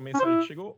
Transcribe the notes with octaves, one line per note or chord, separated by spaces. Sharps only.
C#4
C5
E4